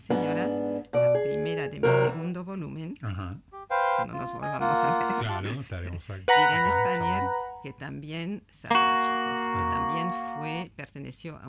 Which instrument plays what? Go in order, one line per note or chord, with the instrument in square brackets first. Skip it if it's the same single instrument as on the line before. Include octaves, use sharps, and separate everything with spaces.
[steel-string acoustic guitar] G#2 B3 D4
B2 D5
G#4
E2 C3 F#3 A#4
E3
[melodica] G4
B4 C5 F5 G5
F4
D#5 G#5
A#3 F4 A#4 F#5
F4 G4 A5 D6
[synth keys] B4 F#5 A#5 B5
[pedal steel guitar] A#3 F#4